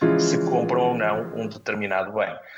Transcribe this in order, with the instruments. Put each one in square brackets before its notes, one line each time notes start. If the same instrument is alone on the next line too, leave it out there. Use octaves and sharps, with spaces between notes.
[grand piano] C#3 E3 F3 G#3 F4